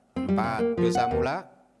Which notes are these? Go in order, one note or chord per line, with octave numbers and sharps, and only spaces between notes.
C4
G3
C3
A#3
F3
F#5
D#2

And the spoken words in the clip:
Empat. Dosa mula?